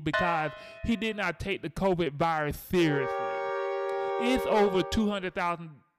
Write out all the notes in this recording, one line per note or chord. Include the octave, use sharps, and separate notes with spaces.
D#5 E5 C6 F#6 A6 A#6
G4 A#4 C#5